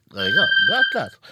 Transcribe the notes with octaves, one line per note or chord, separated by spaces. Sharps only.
G6